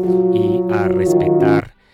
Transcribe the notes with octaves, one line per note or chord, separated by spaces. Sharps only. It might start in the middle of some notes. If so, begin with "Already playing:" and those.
Already playing: F#3 F4 F#4
D#3 F4
F#4
C#4